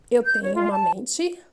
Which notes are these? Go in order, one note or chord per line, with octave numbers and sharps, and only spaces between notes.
G6
C#5
F4
A5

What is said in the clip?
Eu tenho uma mente